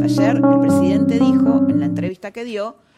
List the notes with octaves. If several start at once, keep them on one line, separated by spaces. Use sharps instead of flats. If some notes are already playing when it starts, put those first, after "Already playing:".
Already playing: B2 G3 D4 D#4
C#4
C#4
G2 E3 G3 C#4
C4
C4
C#4
A2 F3 D4